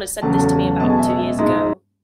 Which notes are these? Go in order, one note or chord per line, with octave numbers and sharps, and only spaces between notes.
E2 C#3 F#3 A3 A5
A5
B2 G#3 A5
G#5
E5
E5
G#2 G#3